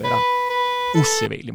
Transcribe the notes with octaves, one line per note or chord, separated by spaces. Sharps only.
B4
B4
A4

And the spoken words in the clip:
er der usædvanligt